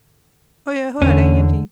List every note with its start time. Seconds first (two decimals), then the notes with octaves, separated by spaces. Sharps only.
1.02 E2 D3 C#4